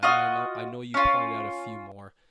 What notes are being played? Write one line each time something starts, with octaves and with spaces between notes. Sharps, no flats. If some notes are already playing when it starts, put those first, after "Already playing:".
F4 F#4 D#5 F6
C#4 F4